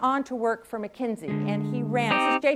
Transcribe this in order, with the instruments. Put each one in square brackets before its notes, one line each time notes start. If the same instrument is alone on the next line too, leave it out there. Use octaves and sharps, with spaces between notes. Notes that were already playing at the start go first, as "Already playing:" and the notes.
[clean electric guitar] D3 G#3
[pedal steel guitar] C4 D#4 G4